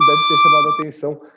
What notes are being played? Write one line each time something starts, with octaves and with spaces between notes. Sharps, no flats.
D6